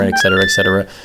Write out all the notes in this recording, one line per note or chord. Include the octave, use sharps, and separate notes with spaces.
G5
G#6
F6
A6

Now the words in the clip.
and et cetera, et cetera.